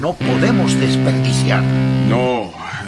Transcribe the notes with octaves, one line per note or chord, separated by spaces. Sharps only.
C3 G3